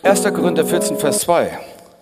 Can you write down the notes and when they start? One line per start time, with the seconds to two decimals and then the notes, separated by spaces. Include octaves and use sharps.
0.04 F#3 B3 G#4
0.37 F#3 B3 G#4
0.69 G#3 E4 C#5 E5
1.02 G#3 E4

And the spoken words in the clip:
Ähm, Korinther 14, Vers 2.